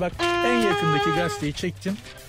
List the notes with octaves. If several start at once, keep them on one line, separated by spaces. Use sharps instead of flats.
F4
G#4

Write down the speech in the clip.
Bak en yakındaki gazeteyi çektim.